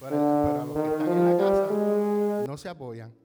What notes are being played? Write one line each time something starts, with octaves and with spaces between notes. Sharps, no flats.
D3
D#3
F3
G3
G#3